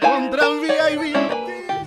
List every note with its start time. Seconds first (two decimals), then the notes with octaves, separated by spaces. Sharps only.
0.02 D#4 E4 C5 F5 G#5
0.41 A#4 A5
0.69 C#5 D5 F#5
1.14 G#3 C#4 D4 E4
1.29 A#3 B4 D#5 G#5
1.69 G4